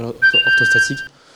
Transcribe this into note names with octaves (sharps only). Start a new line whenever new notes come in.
G6
F7
G6